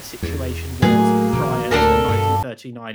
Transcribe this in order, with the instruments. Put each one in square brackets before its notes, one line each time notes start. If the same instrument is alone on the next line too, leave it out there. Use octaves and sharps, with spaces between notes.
[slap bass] E2
[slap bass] A2 F#3 A3 [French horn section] A#3 [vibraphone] F#4 [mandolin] G#4
[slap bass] A#1 B2 D#3
[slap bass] D2 A2 [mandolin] D4 A4 A#4
[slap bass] G2 B2 [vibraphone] F5 A5